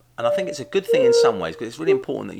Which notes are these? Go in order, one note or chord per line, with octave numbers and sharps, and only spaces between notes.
D5
A#4
C5
A#4
G4